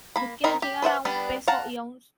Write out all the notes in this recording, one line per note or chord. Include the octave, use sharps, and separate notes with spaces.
A#3 B5
D#3 C4 D#4 A#4 B5
G4
B4 C5 E5 F#5
G3 B3 D4 B4
F5 F#5 A5 A#5